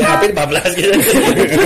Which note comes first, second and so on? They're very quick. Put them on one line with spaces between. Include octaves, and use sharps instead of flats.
D#5 E4 G5